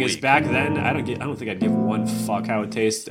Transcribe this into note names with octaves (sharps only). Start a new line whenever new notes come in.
F#1 G#2 D#3 D4 D#4
A#2 F3 A3 B3